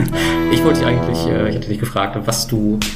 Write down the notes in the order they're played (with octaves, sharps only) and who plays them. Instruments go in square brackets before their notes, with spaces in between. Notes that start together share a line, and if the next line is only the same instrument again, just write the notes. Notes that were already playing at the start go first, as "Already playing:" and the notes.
[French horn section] E2 [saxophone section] E4